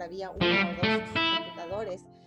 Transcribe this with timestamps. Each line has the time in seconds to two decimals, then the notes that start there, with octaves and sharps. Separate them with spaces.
0.41 F3
0.51 G3
0.83 A3
1.16 E4